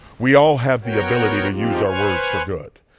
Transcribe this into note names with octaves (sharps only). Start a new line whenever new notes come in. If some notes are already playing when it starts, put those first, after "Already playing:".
B3 F#4 A#4 C#5 G5
F3 G#3 C4 D#4 F4 G4
B4 C5 G#5 C#6 F6